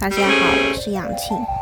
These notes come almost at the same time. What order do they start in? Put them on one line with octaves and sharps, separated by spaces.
G3 C4 A3 C#4 G#4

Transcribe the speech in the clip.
大家好，我是杨庆，